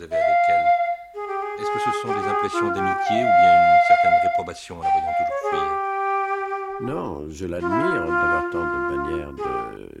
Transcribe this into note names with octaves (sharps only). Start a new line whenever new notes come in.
E5
F5
G#4
G4
G#4
G#4
G4
G#4
G4
G#4
F4
G4
G5
F5
E5
F5
G5
F5
C#5
G#4
G4
F4
E4
F4
F4
F4
G#4
G4